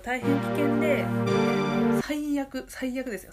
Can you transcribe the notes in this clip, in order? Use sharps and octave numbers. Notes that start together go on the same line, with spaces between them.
A#2 G3 A#3
D3 G3 A#3 D6